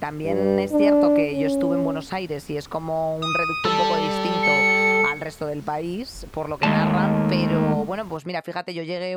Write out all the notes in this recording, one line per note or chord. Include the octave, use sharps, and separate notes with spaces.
G2
D4
C#4
D#6
G3 A4
C#7
D#2 G#3 A3 A5